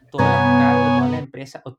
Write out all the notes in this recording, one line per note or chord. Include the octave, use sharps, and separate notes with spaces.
G2 C3 B3 C#5 G#5 A#5